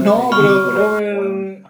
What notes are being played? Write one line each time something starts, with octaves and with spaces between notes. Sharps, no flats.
B5 C#6 F6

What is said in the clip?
No, pero Robert.